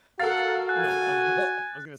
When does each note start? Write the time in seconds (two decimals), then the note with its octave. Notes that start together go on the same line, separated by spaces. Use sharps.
0.20 F#4 A4 A#4 F5 F#5 A6
0.69 G#5 F#6